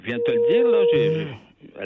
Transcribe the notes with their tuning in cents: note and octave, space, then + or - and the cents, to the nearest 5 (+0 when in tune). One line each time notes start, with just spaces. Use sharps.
A#4 +20